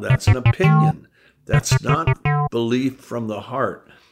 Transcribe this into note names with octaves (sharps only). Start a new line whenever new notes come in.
C3
G#2
A#2
D#3
D3
C3
D3
C3
D3